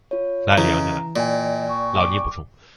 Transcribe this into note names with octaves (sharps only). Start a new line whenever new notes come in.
F4 C#5
C#3 E3 D#5 A#5
A#2 D5 D#5 G5 G#5
C#6
D6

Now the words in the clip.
来，李阳先来，老倪补充。